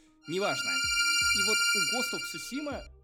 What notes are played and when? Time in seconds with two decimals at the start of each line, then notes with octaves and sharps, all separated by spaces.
0.21 F6 D7